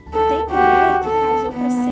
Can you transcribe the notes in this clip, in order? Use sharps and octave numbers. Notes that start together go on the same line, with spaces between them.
A4
F#4 G4
A4
B3